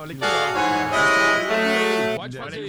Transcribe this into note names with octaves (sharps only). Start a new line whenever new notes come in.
F#4 G#4 A4 D5 F5
G#2 E3 C4 C#5 F#5 G#5
G3 G#3 C#4 E4 D#5
F#3 A3